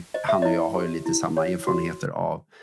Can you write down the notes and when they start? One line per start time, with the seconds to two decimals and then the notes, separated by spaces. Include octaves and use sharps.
0.14 C5 D#5
0.29 E5
0.42 E4 C#5 D#5
0.75 G4
1.06 E4
1.37 C#5
1.67 F#4